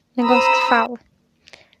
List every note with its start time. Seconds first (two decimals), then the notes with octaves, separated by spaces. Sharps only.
0.24 C5 A#5 B5 D#6 E6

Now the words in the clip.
negócio que fala.